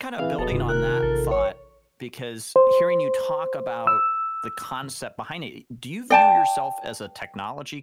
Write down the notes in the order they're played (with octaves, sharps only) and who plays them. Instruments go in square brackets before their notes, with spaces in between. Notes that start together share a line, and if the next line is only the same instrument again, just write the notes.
[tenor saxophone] E3 [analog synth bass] C4 [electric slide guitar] G#4 [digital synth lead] F5
[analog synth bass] E1 [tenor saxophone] B2 [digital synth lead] A4
[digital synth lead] G2 [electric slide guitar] C3 D#3 F4
[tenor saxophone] A#4 [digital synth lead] F#6
[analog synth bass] A1 [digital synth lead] A4
[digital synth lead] C#5
[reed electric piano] C5
E6
[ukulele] D5 G5 A5